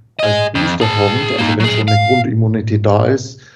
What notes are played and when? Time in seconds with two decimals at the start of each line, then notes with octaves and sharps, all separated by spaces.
0.19 G#4 D#5
0.55 F2
0.81 G#4 A5
1.38 A#3 D#4
1.60 F#3 G#4
1.88 F5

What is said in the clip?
als Booster kommt, also wenn schon eine Grundimmunität da ist,